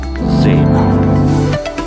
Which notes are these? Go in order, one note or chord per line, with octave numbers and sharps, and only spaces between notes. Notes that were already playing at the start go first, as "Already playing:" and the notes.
G1 D3 F3 A3 B3 C4